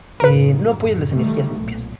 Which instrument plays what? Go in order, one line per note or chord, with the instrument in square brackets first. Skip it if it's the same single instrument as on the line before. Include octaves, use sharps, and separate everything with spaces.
[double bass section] F#2 A2 D#3 [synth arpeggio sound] A#4 B4
[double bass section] D#3 G3 A3
B1 A#2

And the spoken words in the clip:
Eh, no apoyas las energías limpias.